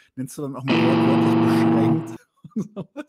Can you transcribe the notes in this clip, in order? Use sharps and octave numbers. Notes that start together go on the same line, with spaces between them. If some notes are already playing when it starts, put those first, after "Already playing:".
A#2 E3